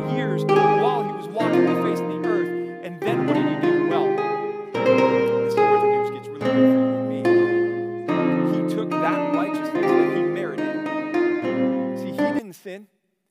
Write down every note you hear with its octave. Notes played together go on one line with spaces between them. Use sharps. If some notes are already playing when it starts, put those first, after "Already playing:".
Already playing: D#3 G#3 C4 A#4
G4
G#4
C3 F3 A#3 D#4
F4
D#4
F4
G4
C3 D#3 G#3 F4
D4
D#4
F4
G4
G#4
A#2 G3 C4 A#4
C5
A#4
G#4
A#2 G#3 C4
F4
D3 F3 C4 D#4
D#4
D4
D#4
D#4
D#3 G#3 C4 F4
G4
F4
D#4
D#4
F4
A#2 G3 C4
D4